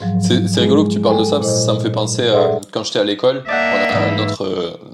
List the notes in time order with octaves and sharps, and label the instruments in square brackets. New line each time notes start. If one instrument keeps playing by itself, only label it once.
[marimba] G#2 F3 F#3
G#3 E4 G#4
A4 G5 G#5
A#2 E4 C5 D#5
G#4 A4 D5 E5 F#5 C6
[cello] A#3 E5 [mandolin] D4 D#4 F#5
[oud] G#2 E3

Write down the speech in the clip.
c'est rigolo que tu parles de ça parce que ça me fait penser à, quand j'étais à l'école on a notre euh,